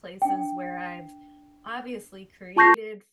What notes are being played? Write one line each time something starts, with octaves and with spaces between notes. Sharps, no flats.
D4 G5
F4 A5 C#6 G6 A#6 C7